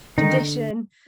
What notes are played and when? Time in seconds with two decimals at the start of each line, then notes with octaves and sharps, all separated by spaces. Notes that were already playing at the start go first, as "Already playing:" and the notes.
0.18 D3 D#3 D#4